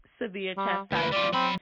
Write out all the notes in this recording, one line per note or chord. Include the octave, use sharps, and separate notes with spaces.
G3
D2 A#3 B4
G3 F4 D5
F#3 C4 B5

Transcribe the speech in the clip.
severe chastisement,